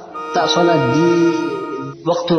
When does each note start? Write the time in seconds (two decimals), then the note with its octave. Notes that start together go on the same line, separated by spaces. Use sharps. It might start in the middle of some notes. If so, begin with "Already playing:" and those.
0.15 D#4 A#4 D#6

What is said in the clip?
tak salat di waktu